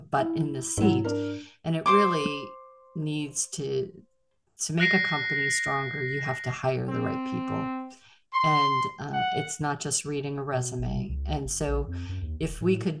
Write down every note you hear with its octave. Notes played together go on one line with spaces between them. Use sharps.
E4
G#2 F#3 E4
D4 A#4
C5 C6 D6
F#6 A#6 C7 D7
C4
C6
F#5
B2
G1
B2
C#2
F#1
A#1
F2
F#2
D#2
E1
A2